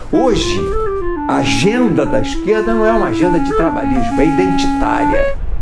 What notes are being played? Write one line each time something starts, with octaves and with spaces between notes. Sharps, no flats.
E4
E4
F4
G4
A4
G4
F4
D4
C#4
C#4
C#4
E4
E4
D4
C#4
E4
F4
E4
D4
C#4
A4
E4
D4
C#4
A#3
C#4
C#4
D4
D4
C#5